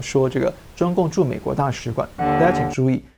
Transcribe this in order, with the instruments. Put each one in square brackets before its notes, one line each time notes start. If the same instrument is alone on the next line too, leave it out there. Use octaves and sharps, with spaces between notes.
[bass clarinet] D#2 [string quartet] D3 [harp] F#5